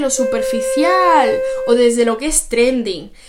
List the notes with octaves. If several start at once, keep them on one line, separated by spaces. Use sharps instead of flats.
C5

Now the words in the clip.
lo superficial o desde lo que es trending.